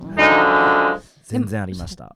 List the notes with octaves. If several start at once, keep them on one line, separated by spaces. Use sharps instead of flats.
F#2 D3 F3 G#3 D#4